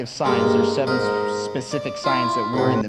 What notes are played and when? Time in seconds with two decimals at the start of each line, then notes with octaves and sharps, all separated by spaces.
0.24 G2 G#3 A#3 A4
0.87 G#2 A#4 D#5
1.71 D5
2.04 E4 F4
2.53 A2 C3 F#5